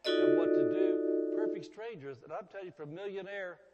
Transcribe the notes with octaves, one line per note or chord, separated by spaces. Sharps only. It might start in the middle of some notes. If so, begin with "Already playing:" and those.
D#4 F4 F#4 A4 D5 D#5